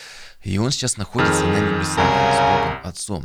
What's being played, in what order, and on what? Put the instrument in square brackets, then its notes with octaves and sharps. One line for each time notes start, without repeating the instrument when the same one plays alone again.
[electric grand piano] F2 D#3 F6 [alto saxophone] G#4
[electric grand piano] C2 F#2 [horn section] C#3 [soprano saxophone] A#4 [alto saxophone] G#5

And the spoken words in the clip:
и Он сейчас находится на небесах с Богом Отцом.